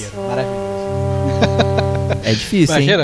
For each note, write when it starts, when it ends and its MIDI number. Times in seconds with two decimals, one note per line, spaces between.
0.15 2.27 55
0.84 2.15 42
0.84 2.15 48